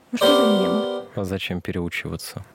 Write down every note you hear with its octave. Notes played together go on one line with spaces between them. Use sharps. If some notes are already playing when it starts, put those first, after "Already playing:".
B3 G4 A#4 C5 D5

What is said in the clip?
Ну что за мемы? А зачем переучиваться?